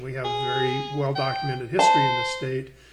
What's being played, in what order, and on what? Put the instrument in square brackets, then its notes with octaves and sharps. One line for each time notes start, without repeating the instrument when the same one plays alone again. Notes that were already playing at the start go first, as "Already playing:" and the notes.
[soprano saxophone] G#4
G5
[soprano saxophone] C5 [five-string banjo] A5